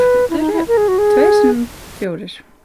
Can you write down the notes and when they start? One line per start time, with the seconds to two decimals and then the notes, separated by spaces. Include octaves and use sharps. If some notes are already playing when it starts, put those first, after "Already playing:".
Already playing: B4
0.30 E4
0.39 D#4
0.53 E4
0.68 A#4
0.77 G#4
0.88 F#4
0.98 G#4